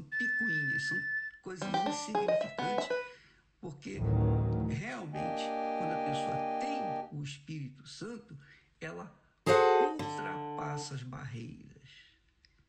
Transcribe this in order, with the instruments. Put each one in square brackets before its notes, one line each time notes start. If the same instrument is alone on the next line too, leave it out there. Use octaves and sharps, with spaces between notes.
[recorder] A6
[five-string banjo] G3
G4
D4
G#4
D#5
E5
B3
E5
B4
[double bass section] A1 D2 D#3 F#3
[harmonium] A#3 D4 G4 D#5 G5 G#5
[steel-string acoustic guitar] F#4 G#4 A4 C5 E5 F#5
D3